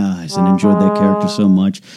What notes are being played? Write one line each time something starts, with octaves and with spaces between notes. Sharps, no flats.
G3
G#3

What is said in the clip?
eyes and enjoyed that character so much.